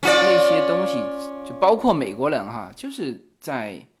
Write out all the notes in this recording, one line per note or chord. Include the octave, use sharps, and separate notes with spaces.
C#4 F4 D5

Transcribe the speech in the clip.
那些东西，就包括美国人哈，就是在